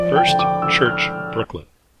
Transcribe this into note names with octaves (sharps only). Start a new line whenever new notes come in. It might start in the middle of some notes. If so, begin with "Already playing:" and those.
Already playing: F3 D5
G5
D3
D6
D3 E6
F6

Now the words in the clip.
firstchurchbrooklyn.